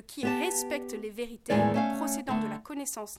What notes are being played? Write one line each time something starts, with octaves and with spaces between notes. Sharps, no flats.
B3 G4 A5
E2 A2 D#3 G#3 D5
A3 C#4 F5
D3 A3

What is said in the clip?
qui respecte les vérités procédant de la connaissance